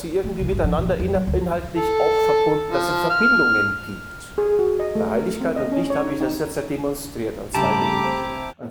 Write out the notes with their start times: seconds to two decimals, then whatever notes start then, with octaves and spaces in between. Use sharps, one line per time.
0.24 A3
0.39 C2
0.52 G1
0.64 F3
0.78 A#2
0.99 F2
1.15 F#3
1.27 D2
1.76 A4
2.72 F3
3.10 F6
4.38 G#4
4.59 F#4
4.80 D#5
4.95 A3
5.16 A#4
5.41 C4
5.56 D#5
5.72 C#4
5.90 C#5
6.03 D#4
6.21 D#4
7.55 G2 C#3 A3 E4 G4 A5 A#5 D6
8.04 C4